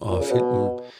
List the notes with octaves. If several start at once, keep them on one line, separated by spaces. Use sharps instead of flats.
A#2
C#3
B2